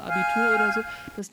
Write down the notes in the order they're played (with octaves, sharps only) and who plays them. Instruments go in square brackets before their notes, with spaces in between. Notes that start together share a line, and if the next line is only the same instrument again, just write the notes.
[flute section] F5 G#5 F6 G6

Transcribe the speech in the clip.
Abitur oder so. Du hast